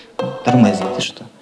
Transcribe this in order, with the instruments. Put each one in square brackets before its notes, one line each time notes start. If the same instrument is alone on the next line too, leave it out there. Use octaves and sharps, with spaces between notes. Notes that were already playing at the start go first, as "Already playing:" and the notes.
[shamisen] C5
D5 F#5
E5
F#3 B3